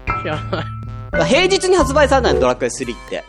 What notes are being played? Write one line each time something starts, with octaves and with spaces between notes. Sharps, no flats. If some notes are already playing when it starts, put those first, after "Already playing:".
C#2 A2 E6 C7 D7
E3 B3 D5 F#6 C7
C#2 D#3 C6
F#4 A4 B4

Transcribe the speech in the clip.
知らない。平日に発売されたのドラクエ3って。